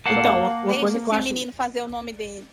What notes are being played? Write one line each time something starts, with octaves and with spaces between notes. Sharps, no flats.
A#3 F5 F#5 A5